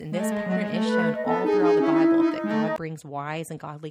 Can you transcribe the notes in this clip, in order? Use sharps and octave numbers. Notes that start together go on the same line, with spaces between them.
G#3
A3 D#5
G#3
F#3
G#3
A3
B4
D#5
B3 A4
D#4 G#4
D#4 G#4
C#4 E4
D#4
D#4
D#4
G#3
A3